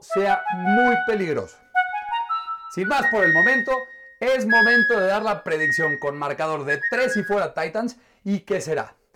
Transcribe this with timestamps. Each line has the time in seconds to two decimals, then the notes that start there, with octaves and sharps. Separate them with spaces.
0.10 E5
0.28 F#5
0.45 G#5
0.65 F#5
1.75 F#5
1.93 G#5
2.11 A#5
2.30 E6
2.84 F#6
3.03 A#6
3.21 A#6
4.50 G#6
5.59 A#6
6.69 G#6
6.83 A#6
6.96 F#6
7.11 G#6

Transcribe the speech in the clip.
sea muy peligroso. Sin más por el momento, es momento de dar la predicción con marcador de 3 y fuera Titans y que será